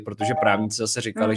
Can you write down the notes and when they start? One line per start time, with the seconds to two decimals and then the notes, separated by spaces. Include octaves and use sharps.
0.21 D#5 G5
0.37 D#5 G5
0.48 A#5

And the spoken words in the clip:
protože právníci zase říkali, mm.